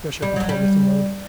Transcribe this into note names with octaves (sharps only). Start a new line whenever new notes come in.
G3
F#3
G3